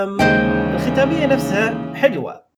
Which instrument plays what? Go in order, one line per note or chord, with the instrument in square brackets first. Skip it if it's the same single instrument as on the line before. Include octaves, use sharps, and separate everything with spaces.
[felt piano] D#2 G#3 [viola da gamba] C#3 E3 [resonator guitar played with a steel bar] C5 D#5 G5